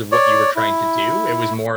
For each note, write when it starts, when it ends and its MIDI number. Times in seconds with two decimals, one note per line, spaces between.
0.12 0.51 73
0.12 0.51 74
0.56 1.53 64